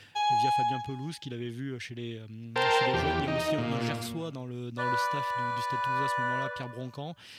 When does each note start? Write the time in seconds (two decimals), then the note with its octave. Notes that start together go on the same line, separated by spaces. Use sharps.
0.16 G#5
2.56 A#4 C5 G5 A5
2.93 E2 G4
3.28 D#4
3.58 A#2
4.78 B4 D5